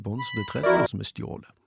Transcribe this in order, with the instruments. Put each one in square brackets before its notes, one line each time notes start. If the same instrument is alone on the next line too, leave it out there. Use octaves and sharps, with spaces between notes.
[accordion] B5
[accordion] F2 E4 A#4 [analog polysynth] F#4 D5